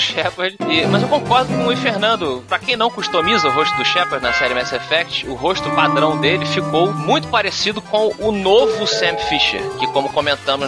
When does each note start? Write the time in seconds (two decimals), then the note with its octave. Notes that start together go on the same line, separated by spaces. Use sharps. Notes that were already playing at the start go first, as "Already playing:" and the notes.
0.61 F4 E5
0.82 C#3 G3 B3 F4 G4
0.99 A#4
1.26 D3
1.48 F#3 B3 C4 D#5
3.00 G#4
4.23 C5 C#5 F5
5.55 D#3 D4
8.61 A4
8.73 E5
8.92 C#5
9.07 G#5
9.27 F#5
9.42 D6
9.58 G4
9.80 A5
9.95 G#5